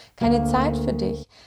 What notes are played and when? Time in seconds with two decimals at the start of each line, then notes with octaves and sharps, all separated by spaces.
0.21 D2 A#3